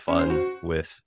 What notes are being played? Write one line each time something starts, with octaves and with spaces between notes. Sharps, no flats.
C#4
C5
F#4